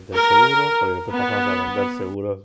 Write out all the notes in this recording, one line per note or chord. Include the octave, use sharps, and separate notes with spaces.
A#4
B3